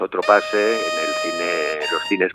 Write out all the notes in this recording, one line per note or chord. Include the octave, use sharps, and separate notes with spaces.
D#5
A#5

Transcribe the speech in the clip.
otro pase en el cine, los cines